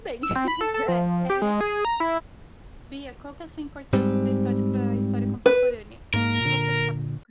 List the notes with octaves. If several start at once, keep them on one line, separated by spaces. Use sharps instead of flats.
E6
C4
B5
A4
A4
F3
G4
G#3
G#4
A#5
E4
G#2 G3 C4
B4
G#2 A#3 A#4
A#2 D3